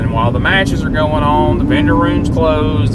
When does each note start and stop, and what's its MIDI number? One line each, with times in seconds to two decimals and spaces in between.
1.33 1.58 65
1.63 2.23 62